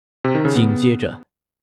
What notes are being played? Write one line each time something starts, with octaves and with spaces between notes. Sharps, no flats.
C3
D#3
C#3
B3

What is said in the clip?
紧接着